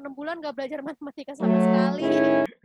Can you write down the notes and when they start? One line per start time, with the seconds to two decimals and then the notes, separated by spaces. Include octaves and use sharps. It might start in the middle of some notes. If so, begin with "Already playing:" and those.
1.41 F#3 A3
2.00 A2 D#3 C#4 D#4 E4 G#4